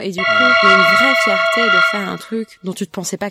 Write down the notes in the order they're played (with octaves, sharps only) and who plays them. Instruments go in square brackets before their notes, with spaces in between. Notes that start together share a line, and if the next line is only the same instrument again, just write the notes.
[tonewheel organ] E5 C#6 F6